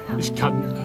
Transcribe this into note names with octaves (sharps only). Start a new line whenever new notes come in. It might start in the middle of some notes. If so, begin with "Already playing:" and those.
Already playing: A4
B2 A3
C3 G3 A4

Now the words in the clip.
Ich kann